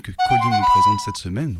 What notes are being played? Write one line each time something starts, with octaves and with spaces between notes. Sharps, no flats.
F#5
G5
C6
F#5
B5